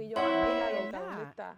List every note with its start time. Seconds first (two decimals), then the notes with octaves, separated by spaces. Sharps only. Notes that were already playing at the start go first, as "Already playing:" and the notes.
0.16 C4 E4 C#5 E5 F#5 C6